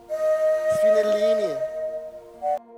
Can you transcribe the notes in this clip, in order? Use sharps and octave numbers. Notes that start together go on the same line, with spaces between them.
D#5
D5 F#5